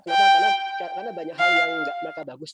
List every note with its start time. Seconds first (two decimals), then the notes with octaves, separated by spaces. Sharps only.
0.10 G5
1.39 F5